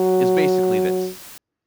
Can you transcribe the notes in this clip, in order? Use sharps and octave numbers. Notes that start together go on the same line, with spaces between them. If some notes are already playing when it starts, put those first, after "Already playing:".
Already playing: F#3